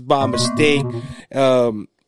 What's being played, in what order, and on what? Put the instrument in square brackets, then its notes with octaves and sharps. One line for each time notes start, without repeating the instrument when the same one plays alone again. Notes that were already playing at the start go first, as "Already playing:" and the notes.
[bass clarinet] A2 [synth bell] A3
[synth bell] A#3
[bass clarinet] B2
[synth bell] B3
[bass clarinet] A#2
D3
C#3
B2
A#2